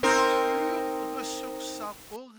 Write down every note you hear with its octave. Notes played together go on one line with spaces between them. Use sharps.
C4 D#4 A#4